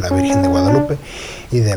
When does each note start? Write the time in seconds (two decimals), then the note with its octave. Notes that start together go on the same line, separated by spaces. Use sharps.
0.11 C#4
0.30 C#4
0.43 C#4
0.55 C#4
0.68 D4